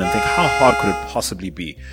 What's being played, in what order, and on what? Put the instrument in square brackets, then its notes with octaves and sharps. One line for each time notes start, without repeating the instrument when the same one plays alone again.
[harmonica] G#4 F5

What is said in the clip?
and think how hard could it possibly be